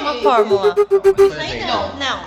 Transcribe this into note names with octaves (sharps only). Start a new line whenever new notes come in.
G#4
G#4
G4
G#4
G#4
G4
G4
G4